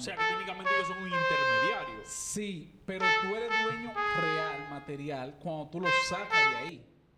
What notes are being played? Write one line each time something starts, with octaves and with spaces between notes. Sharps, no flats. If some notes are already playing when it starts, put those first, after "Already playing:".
A4
C#5
C5
A4
A4
G#4
C5
A4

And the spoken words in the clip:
O sea, que técnicamente ellos son un intermediario. Sí, pero tú eres dueño real, material, cuando tú lo sacas de ahí.